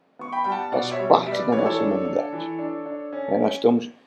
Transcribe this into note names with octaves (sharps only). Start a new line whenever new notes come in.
B3 C#6
G5 B5
G3 G5
F#5 A5
B2 D5 F#5
C#5 E5
G3
G3 E5
B4 D5
E3 C#5
D5
A4 C#5
D4
D4
E3
D4
D4
C#4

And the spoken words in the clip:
Faz parte da nossa humanidade. É, nós, estamos,